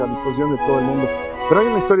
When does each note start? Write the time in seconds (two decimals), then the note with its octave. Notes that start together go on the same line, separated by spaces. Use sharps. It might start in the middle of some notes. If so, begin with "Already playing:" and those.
Already playing: C#4 G#4
0.18 B5
0.57 B3 E4 G#4 G#5
0.96 C#5
1.35 B3 F#4 B5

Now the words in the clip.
a disposición de todo el mundo. Pero hay una historia